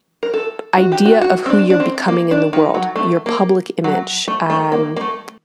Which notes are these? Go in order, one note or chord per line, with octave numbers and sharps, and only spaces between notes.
A#4
A4
F#4
G4
F#4
F#4
C4
D4
D4
C4
A#3
D4
D#3
F#3
A3
A#3
F#3
A3
A3
A#3
A#3
A3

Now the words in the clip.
idea of who you're becoming in the world, your public image, um,